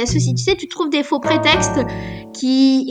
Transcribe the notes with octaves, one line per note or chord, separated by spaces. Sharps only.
B2 F3
F4
A2 D#4 C#5
G#1 F3 F#3 D4 G5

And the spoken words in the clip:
y a ceci, tu sais, tu trouves des faux prétextes qui...